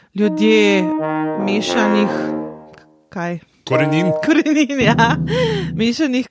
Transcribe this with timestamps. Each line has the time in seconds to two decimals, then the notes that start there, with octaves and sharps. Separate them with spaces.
0.22 D#4
0.99 D#3
1.35 B1
1.67 F2
2.06 D#2
3.72 D#3
4.81 D#2 C#3 E3 G3 B3